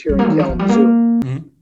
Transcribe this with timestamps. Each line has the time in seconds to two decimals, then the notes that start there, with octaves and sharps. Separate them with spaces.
0.09 G3
0.19 A#3
0.29 D#3
0.39 F3
0.49 F3
0.59 G3
0.69 A#3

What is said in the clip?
here in Kalamazoo. Mm-hmm.